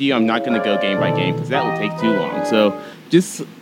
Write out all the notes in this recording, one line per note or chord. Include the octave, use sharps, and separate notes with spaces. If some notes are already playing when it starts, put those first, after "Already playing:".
C#3 E4
G#3 C5 D5 F6 G#6
A1 B2 D#3 A4
E2 G4 D#5 A#5
C3 B4
F#2 D4 G#4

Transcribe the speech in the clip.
you. I'm not going to go game by game because that will take too long. So, just